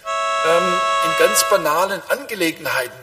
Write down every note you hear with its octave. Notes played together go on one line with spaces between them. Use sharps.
C#5 E5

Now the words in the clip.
ähm, in ganz banalen Angelegenheiten.